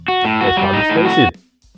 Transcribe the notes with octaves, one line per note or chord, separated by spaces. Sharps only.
F#4
A2
F#4
G3
D#4
A2
F#4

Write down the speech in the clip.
É estado desconhecido.